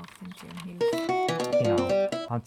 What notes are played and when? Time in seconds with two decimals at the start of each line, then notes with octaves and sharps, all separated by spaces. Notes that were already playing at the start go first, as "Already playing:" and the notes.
0.81 A#4
0.93 E4
1.09 F#4
1.28 E3
1.40 B2
1.52 D5
1.64 F3
1.78 C4
1.89 G3
2.12 E4